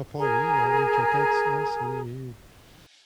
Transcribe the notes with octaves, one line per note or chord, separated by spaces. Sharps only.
G#4 A#4 G#5 A#5